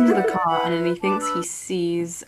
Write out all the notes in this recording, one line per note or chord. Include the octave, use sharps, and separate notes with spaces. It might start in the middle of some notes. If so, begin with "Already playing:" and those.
Already playing: E4 B4
D5 F#5
D5 F#5
E4 B4 F#5 B5
D4 B4 A5 D6
B5 E6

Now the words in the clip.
him to the car, and then he thinks he sees